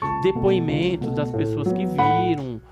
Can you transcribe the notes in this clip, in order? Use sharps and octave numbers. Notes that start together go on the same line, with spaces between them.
C#2 A5 C#6
B2 A3
C#2
B2 A3
A2
F#3 B3
A2 F#5 B5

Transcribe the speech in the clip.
depoimentos das pessoas que viram